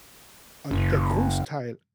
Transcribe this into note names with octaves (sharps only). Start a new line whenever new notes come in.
F#1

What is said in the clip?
Und der Großteil